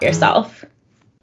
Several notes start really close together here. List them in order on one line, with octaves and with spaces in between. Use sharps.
G#2 D#3 E3